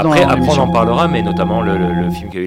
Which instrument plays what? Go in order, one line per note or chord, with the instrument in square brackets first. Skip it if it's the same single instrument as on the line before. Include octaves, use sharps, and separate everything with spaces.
[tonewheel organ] E2 F3 G#5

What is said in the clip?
dans après, après, on en parlera, mais notamment le, le- le film qui a eu